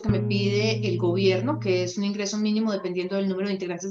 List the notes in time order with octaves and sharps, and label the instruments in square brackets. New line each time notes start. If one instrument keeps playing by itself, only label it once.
[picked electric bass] A#2 G#3